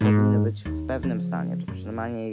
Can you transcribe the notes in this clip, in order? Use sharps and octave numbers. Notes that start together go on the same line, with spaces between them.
G#2
D#2
C#3 F3
F#2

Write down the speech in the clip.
powinny być w pewnym stanie, czy przynajmniej